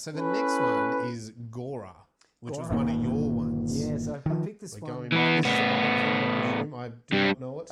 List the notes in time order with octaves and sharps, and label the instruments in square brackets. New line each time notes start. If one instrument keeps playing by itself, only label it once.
[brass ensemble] C#4 E4 A4 B4
[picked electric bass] G1 A#2 D#3 A#3
D#3 F3
[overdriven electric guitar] E3 B3
A2 B3
G2 G3